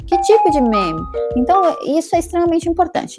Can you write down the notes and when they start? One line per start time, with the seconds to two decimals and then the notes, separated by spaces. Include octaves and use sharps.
0.12 G5
0.32 G#5
0.74 D#6
1.14 A#4 D5 F5
1.55 D6